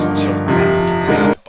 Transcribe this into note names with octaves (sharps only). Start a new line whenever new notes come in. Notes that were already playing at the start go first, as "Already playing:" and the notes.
Already playing: G2 D3 F3 A#3 D#4
F2 C3 F3
D3 G#3 D#4 A#4